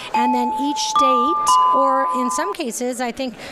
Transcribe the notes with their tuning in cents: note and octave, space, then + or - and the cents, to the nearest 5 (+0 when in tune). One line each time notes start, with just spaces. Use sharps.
A5 -25
D6 +25
B5 +45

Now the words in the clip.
and then each state, or in some cases, I think